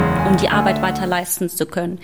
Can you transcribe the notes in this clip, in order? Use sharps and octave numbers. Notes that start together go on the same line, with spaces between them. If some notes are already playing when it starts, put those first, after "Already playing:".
Already playing: F#1 E2 C#3 G#3
G#5
D2 D3 A3 G#5
E5
F#5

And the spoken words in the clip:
um die Arbeit weiter leisten zu können.